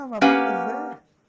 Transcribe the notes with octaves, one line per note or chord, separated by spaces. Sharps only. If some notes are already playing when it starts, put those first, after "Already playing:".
A#3 C#4 G4 B4 F5 F#5